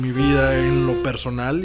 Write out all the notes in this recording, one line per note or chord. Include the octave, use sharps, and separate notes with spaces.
G4
F4